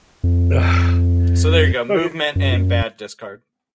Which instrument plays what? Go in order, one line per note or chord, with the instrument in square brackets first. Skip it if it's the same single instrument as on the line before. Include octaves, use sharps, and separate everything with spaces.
[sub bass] F2
F#2